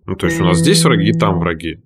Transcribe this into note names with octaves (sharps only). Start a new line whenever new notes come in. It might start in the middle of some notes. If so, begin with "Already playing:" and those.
E3 A#6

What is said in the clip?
Ну, то есть у нас здесь враги, там враги.